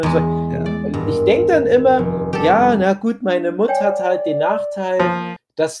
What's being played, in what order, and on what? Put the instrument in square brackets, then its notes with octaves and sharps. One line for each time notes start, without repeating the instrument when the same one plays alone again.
[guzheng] E2 G#3
D5
[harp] G#1 [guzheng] G2
[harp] F1
[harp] G3 [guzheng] G4 A4
[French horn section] D4
[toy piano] C#5 G5 G#5 [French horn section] D5
[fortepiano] F3 [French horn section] A#3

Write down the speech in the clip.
und so. ja. Und ich denke dann immer, ja, na gut, meine Mutter hat halt den Nachteil, dass